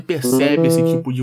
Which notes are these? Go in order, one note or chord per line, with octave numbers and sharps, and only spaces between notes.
B2
C3
C#3
D3
E3